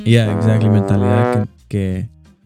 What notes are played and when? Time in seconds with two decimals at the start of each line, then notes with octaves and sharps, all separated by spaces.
0.25 E2
0.62 G2
0.98 B2